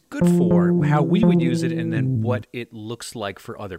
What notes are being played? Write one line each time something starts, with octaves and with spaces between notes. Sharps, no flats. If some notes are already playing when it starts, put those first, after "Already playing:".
F3
F3
D3
E3
F3
F3
E3
C3
A2